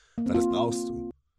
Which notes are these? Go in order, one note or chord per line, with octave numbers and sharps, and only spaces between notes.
A#3
C4
F4